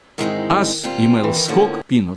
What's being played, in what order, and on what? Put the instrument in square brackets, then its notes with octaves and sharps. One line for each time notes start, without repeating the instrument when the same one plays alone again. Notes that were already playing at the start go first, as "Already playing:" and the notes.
[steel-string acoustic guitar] G#2 E3 G#3 C4 D#4 [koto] D#3
[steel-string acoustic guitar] A#2 G3 C4 F4
[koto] E3
D#3
[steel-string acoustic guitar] A2 F3 A#3 C#4 [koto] D3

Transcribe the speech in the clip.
аз емела схок пину.